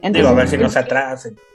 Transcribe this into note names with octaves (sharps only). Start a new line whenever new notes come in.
F2 D3 G3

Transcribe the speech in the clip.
Entonces, Digo, a ver si no se atrasa.